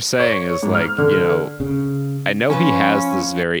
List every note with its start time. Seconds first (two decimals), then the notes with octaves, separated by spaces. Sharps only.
0.19 C#5
0.63 G#2
0.75 F6
0.98 D3
1.60 C#3
2.50 F3 C#4 F4 B4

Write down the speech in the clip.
saying is like, you know, I know he has this very